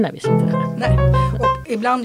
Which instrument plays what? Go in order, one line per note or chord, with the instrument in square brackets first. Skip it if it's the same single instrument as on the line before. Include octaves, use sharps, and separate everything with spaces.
[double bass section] C3 E3 G#3 [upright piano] A4
[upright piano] C5
[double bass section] C2 C3 F#3 [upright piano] D#5
[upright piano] C#5
C5
C5